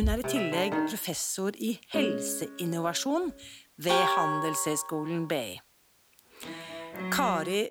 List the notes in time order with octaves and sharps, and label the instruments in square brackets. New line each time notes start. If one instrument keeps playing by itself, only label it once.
[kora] C3
E5
D3
D#3
[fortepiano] G#3 C#4
[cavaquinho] G4 A#4 C#5
[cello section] E3
F#3